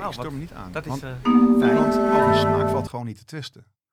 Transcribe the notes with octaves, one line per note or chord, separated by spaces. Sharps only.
G3 A#3 B3 D#4
A3 E4 G4
G2 D#3 B5